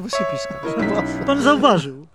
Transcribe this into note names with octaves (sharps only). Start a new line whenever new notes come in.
C#5 E5
E4 A#4 D#5
B1 C#4 D#4 E4 B6
G#3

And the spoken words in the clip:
wysypiska. Pan zauważył.